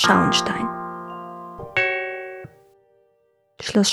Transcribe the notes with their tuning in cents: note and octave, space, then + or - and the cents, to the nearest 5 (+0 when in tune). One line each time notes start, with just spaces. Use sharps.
F3 +0 A#3 +0
F#4 +25 C#5 -15